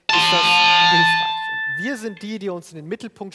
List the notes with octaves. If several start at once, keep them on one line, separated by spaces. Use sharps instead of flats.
A5 C6